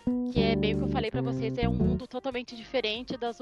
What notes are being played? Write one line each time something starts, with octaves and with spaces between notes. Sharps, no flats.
B3
D2 G3
C3
B1
F1 D#2 F#3 A3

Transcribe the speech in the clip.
que é bem o que eu falei para vocês, é um mundo totalmente diferente das